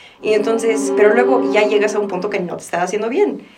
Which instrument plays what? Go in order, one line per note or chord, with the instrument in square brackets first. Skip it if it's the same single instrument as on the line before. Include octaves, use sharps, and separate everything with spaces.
[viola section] G3 C4 C#4 G4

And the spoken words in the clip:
Y entonces, pero luego ya llegas a un punto que no te está haciendo bien.